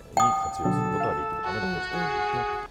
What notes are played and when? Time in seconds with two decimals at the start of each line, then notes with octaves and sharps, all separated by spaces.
0.17 F5 G5 D#6
0.65 B2 D3 F#3 A4
1.00 F5 E7
1.44 F#4 A5
1.94 G#4